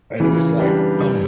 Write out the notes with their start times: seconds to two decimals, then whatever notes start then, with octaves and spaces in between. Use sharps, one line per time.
0.20 C#3 E3
0.59 G3 B3 D4 G4
0.99 G3